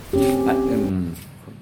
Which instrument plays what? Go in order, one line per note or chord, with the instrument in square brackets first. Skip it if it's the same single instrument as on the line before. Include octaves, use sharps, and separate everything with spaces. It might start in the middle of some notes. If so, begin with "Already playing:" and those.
[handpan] C4 C#4 G4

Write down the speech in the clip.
ah, em,